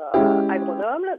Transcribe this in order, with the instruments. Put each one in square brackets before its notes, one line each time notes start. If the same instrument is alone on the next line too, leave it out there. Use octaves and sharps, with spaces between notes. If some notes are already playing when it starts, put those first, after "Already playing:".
[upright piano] G#3 C#4 E4 G4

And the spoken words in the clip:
à Grenoble.